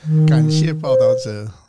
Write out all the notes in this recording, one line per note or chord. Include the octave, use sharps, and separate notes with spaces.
D#3
C5